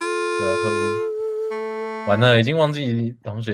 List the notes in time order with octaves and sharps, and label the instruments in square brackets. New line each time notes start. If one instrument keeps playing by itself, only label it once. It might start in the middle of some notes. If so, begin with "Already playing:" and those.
[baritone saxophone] F4 [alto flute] A4
[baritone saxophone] A3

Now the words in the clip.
对，喝屋。完了，已经忘记同学。